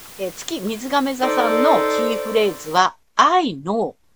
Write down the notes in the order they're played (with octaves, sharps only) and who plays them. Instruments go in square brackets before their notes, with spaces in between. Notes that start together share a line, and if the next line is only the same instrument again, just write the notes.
[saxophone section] D#4 A4 C5 D5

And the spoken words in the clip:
えー月水亀座さんのキーフレーズは、I know